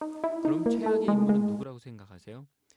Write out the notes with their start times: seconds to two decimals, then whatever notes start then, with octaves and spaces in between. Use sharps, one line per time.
0.01 D#4
0.24 E4
0.45 D#4
0.66 A#3
0.86 A3
1.08 G#3
1.29 G#3